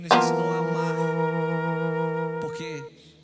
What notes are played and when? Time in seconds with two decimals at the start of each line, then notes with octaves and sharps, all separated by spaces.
0.11 E3 F3 A#3 B3 A#4